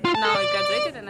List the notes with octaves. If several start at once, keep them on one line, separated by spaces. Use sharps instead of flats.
F4
A5
A4
D5